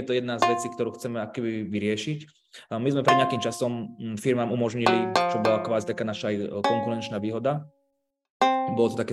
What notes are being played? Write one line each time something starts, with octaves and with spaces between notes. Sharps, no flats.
F4
F4
F#3
F3
F3
C#4
C4